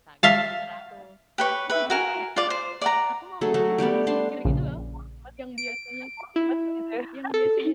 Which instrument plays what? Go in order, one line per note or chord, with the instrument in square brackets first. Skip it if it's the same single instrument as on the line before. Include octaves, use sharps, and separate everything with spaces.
[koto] E5 F5 A5
[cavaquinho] G4 B4 C#5
B4 E5
F#4 A#4 G#5
F4 D5
C5
D5 F#5 A#5
[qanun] F#3 A3 G#4 A4
F#3 A3 F#4
G3 A3 B3 D5
B3 D4 A5 C6
[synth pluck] A#1 C#3
[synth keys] D7
E4
A4